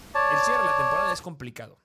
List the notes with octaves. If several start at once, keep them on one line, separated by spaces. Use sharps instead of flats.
C#5 D5 A5